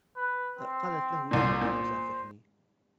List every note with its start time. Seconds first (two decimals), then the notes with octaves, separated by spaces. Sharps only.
0.17 B4
0.59 C4
1.31 C2 A#2 C6
1.61 A#2 C5